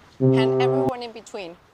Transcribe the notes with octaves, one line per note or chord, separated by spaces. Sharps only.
C3